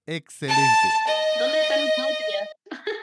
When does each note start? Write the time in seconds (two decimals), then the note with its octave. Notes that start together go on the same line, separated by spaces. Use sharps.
0.48 A5
1.07 D#5